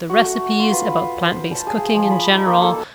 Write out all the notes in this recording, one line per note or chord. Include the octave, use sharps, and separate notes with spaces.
F#4
A3
F4
B4
C5
A5
G#4
F3
B5
D#4
A#3
A4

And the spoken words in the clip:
the recipes, about plant based cooking in general,